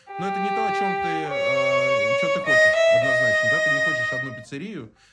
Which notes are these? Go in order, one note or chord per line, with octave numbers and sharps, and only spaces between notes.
G4
C#5
D#5
E5
D#5